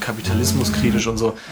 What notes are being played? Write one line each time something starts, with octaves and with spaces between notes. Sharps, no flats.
F#2 A3
D2 G#3